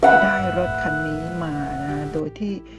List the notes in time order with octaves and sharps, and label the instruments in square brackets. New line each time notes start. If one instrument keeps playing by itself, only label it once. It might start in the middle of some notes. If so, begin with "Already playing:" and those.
[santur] E5 F#5 B5